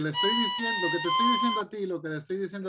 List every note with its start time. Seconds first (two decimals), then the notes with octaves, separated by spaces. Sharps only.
0.14 B5
0.60 A#5
1.06 C6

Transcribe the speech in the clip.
le estoy diciendo, lo que te estoy diciendo a ti, lo que le estoy diciendo